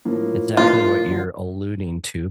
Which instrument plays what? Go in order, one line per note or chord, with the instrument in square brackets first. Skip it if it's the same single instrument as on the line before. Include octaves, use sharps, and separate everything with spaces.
[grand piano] A2 F3 A#3
[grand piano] A2 F3 A#3 [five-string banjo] F4
[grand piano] D3 F3